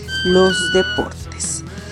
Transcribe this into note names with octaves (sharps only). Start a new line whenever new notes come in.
G6
F#6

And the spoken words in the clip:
los Deportes.